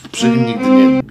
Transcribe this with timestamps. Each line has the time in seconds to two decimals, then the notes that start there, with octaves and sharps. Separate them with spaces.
0.17 A#3
0.56 C4